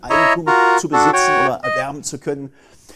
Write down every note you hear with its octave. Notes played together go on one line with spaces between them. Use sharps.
E4 C#5 D#5 E5 A#5
F4 F#4 A#4 A#5
D4 F#4 A4
F#4 C#5 G5
D#5